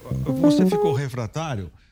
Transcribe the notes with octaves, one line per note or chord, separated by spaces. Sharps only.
C2
C4
D4
F#3
G#4